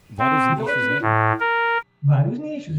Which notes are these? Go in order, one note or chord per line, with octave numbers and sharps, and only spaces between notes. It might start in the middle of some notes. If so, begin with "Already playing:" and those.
C4
B4
A2
A#4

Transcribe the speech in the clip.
Vários então, nichos, tive, né? Vários nichos.